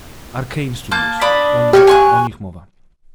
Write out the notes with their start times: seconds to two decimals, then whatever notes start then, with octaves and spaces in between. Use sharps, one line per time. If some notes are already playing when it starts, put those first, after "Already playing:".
0.91 A#3 A5 G6
1.21 D4 B5 D#6
1.73 G4 C#5 D#5 F6
1.87 G#5 C#6 F#6